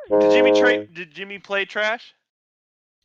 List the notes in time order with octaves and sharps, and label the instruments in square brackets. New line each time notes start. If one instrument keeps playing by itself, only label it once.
[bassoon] G#2